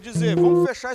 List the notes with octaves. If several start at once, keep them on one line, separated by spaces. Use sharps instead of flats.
E3
F4